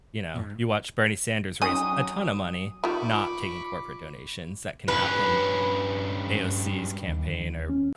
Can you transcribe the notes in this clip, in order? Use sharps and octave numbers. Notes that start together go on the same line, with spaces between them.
F#3 C#4 D#4 G#5 D#6
D#3 G3 F4 B5 C#6 D6
G2 C#4 B4
D#2
D#2
C#4